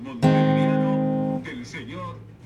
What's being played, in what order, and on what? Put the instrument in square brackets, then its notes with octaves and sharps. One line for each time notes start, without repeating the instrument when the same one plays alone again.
[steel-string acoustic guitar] D#3 G#3 C4